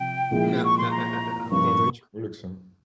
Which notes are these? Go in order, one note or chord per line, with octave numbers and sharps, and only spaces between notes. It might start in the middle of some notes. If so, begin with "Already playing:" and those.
Already playing: C3 F3 G5
A#2 F3 G#3 E4 G#4
C#6
C6
A#5
G2 F3 A#3 C#4 F4 C#6